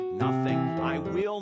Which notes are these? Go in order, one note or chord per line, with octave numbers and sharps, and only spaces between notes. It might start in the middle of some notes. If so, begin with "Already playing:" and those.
Already playing: F#4
C3
E3
F2
G3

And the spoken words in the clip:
nothing. I will